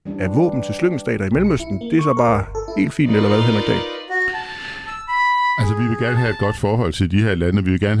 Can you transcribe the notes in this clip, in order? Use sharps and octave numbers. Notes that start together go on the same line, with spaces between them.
E3 G3 D4
B1
C#7
E4
A#3
C#6
A#4
C#2
G1
A4
E4
D#4 F4 A#4 B4 D5
F#4
A5
E6
B5
G#4
A5